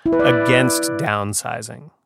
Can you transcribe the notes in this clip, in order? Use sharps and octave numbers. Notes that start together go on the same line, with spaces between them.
E4
B4
D5